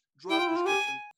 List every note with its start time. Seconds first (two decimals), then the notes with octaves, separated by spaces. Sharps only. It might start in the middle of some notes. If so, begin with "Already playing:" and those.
0.30 E4 G5
0.39 F4
0.48 E4
0.56 F4
0.66 G4 G#5